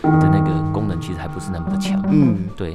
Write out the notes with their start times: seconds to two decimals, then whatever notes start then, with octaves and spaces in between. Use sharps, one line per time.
0.04 D#3
0.14 F2
0.21 G2
0.40 F2
0.58 G2
0.76 A2
1.01 C3
1.25 D3
1.42 G3
1.49 F3
1.67 G3
1.85 G3
2.04 G3
2.22 F3